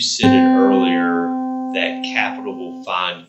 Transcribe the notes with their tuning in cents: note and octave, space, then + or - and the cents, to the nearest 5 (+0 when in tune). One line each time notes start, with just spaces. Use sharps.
C4 -20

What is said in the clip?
said it earlier that capital will find